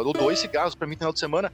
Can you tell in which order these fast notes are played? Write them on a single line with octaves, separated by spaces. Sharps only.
E4 D5 D#5